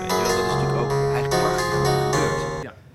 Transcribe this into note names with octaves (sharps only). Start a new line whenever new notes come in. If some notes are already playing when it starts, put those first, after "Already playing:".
Already playing: F#3
F#2 G#4 B4
A#4
F4 G#4
C#2
C#3
F3 D#4 F#4
F4 G#4
C#2
D#4 F#4
D#2 C#4 F4